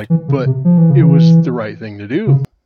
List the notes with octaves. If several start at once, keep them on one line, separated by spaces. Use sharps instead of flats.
E3
C#3
C3
F3
E3
C#3
E3
C#3